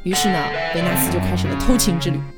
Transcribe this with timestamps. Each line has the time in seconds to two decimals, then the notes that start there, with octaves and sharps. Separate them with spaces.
0.13 A4 F#5
0.54 B4 E5
0.78 C#3 D5
0.91 C4 A4 A5
1.06 F#2
1.45 C#3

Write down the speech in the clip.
于是呢，维纳斯就开始了偷情之旅。